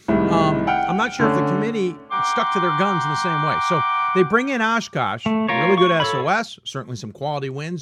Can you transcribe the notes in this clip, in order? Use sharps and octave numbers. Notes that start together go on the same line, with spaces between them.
C2 A2 C3 D#3 G#3
F#5 G5 F6
D3 A3 C#4 D4
F#5 G5 A#5 C6 D6
A3
F4 A#4 C#5
C#6
A4 C#5 B5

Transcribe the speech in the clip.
Um, I'm not sure if the committee stuck to their guns in the same way. So they bring in Oshkosh, really good SOS, certainly some quality wins.